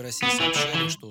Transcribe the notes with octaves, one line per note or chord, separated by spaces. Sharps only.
B3
E3
D3
E3